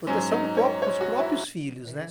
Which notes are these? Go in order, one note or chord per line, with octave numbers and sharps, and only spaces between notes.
G#2 F#3 C#4
D#4
C#5
C#5
F#4
E4